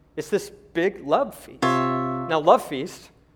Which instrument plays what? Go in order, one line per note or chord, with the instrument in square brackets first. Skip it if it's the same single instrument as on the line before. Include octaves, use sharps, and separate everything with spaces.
[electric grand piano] C3 [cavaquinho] F4 C#5 E5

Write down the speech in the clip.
It's this big love feast. Now, love feast,